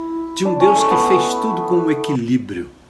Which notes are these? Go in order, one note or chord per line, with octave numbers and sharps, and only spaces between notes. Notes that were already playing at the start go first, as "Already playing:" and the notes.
Already playing: E4
D4
C#4
A3
B3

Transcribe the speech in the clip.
de um Deus que fez tudo com um equilíbrio.